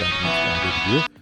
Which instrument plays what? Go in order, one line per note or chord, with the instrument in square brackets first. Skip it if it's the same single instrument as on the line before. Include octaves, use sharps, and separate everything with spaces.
[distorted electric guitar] D#4
C#4
[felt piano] E3 [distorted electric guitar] B3
[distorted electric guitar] B3
C#4
B3
B3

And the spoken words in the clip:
vermeye ikna edebiliyor.